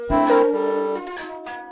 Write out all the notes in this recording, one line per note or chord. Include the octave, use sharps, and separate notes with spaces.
A3 C4 D4 E4 E5
A#4 C5
G3 A4